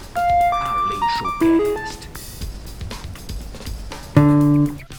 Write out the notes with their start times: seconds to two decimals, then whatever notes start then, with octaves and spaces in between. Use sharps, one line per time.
0.16 F5
0.52 D6
1.02 A#5
1.25 D6
1.41 E4
1.59 G#4
1.76 A5
4.17 D3